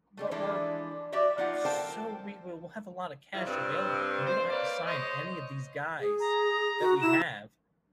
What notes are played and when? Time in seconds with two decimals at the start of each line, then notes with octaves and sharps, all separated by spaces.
0.17 D3 G3 A3
0.31 E3 F3 G#3 D4 E4 A4
1.12 F#4 G4 D5 E5
1.38 F3 A#3 D#4 F4 E5 F#5
1.65 A4 A#4 C5 F5 G5 A5
3.34 C3 D#3 G3 D4 E4 F4
3.46 G2 C4
4.27 C5
4.50 A#3 B4 C#5 D5
4.85 G#4 C5 C#5 D#5
6.00 G#4
6.20 A#5
6.80 F#4
7.02 E4 E7